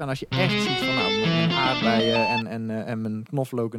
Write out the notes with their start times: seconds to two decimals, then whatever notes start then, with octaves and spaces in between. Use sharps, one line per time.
0.32 C3
0.49 G#3
0.67 F#4
0.82 C4
1.00 A4
1.25 E3
1.51 F4
1.66 D4
1.82 A3
2.00 D#5
2.16 A5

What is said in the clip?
En als je echt ziet van nou, mijn aardbeien en, en, eh, en mijn knoflooken